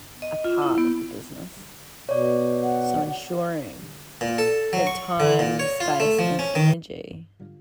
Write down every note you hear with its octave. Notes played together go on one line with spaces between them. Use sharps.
D#5
F4
E4
B3
B2 C#5 D5
F#5
A#2
A4
F#3
C#6
D3
A#2
C#5
F4
A3
F3
C#4
D#3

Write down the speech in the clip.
a part of the business. So, ensuring that time, space, and energy